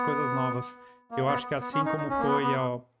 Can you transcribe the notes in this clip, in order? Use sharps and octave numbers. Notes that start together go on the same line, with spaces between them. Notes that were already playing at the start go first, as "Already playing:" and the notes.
Already playing: B3
A#3
B3
B3
C#4
D#4
D#4
C#4
A#3
B3
B3